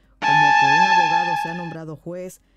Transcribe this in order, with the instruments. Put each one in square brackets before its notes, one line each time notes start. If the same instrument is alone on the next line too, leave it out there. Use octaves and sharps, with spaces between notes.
[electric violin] G#5 A5